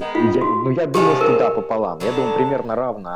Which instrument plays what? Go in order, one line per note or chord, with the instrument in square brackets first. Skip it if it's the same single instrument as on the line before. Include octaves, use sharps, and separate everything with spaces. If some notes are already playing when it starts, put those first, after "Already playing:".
Already playing: [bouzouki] D#3 G#3 B3
[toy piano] F4
F#4
[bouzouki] C3 F3 G#3 C#4 [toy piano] G4
[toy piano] A#4
[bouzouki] D3 F#3 B3 D4